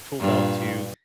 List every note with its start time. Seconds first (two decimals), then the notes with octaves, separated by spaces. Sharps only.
0.20 G2 A#2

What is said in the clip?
tool belt to